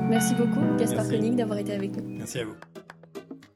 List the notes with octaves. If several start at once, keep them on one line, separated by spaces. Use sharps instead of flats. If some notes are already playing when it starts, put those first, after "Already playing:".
Already playing: C#3 F#3 A3 F#5
F#5
B2 G3 B3 D#4